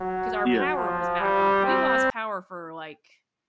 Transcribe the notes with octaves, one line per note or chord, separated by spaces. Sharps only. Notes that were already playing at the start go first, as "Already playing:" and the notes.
Already playing: F#3
F#3
F3
G3
C4